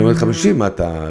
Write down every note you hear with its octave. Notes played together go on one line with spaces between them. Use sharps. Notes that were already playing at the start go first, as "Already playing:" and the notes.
Already playing: E3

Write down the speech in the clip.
יום הולדת 50, מה אתה